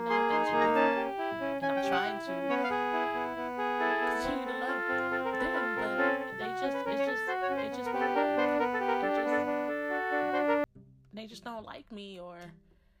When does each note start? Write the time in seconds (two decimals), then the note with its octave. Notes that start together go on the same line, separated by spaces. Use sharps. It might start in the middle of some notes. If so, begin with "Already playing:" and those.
Already playing: A#3
0.09 G#4 C6
0.31 D#4 C6
0.47 C6
0.53 A#3
0.60 A#5
0.75 C#4 A5
0.96 G4
1.18 E4
1.41 C#4
1.62 C#4 G#5
1.77 G5
1.83 G4
1.91 F#5
2.05 E4
2.28 C#4
2.49 B3 C#5
2.64 F5
2.71 G#4
2.93 E4
3.14 B3
3.37 B3
3.58 G#4
3.80 E4 A4
4.01 B3
4.24 C4
4.46 A4
4.67 F4
4.89 C4
5.11 C4 A4
5.25 A#4
5.32 A4
5.39 B4
5.54 F4 B4
5.76 C4 A#4
5.98 C#4 A4
6.20 A4
6.41 F#4
6.63 C#4
6.74 B4
6.85 C#4 A#4
6.99 C#5
7.07 A4
7.28 F#4 C5
7.42 C#5
7.50 C#4
7.57 C5
7.71 B3
7.86 A#4
7.93 G4
8.00 A4
8.15 D4 A#4
8.37 B3 C5
8.59 B3 A#4
8.74 A4
8.80 G4
8.88 A#4
9.02 D4 A4
9.17 A4
9.25 B3
9.31 A4
9.46 D4
9.68 A4
9.90 F#4
10.11 D4
10.33 D4 C5
10.48 A#4